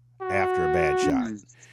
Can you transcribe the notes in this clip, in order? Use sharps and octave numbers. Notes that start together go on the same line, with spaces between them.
F#4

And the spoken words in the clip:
after a bad shot, mm.